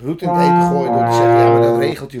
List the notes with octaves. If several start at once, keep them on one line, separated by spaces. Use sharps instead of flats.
F3
A#2